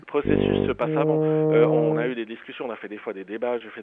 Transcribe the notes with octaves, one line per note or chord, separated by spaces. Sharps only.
G1
D#3